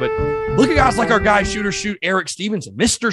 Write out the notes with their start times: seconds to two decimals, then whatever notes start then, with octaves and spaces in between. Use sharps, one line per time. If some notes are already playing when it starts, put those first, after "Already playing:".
Already playing: A4
0.18 D3
0.48 C#3
0.76 D3 G4
0.90 D3
0.99 E3
1.20 F#3
1.42 G3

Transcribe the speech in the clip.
But look at guys like our guy shooter shoot Erik Stevenson, Mr.